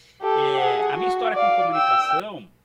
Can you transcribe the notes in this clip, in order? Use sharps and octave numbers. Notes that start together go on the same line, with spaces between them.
G4 A4
G#4 F#5
F#4
D5 F5
G5 E6